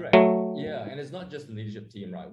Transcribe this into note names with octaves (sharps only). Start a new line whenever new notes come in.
F#3 A3